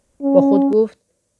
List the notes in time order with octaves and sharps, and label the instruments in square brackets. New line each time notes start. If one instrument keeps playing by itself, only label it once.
[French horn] C#4